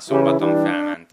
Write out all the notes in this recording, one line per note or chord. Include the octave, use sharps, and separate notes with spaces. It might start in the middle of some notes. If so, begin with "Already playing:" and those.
C#3 E3 G4
E4
E3 G3 D4